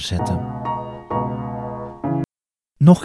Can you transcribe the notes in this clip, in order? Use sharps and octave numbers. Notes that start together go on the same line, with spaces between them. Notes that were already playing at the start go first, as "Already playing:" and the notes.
C#2 B2 F#5 A#5
A#5 C#6
C#2 B2 A#5 C#6
C#3 E3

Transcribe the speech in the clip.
zetten. Nog